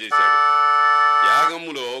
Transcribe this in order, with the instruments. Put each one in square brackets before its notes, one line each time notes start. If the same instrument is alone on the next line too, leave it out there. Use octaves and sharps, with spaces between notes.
[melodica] A4 D5 F#5